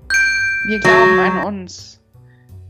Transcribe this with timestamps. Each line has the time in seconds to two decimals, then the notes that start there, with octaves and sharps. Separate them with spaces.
0.10 G6 D7
0.85 F#3